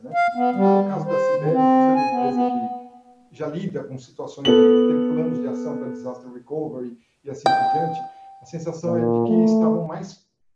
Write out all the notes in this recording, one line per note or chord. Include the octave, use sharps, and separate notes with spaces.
F5
B3
G3
D#3
C5
D#3
C4
G#5
B3
B3
B3 A4 F#7
G5
A#2
A3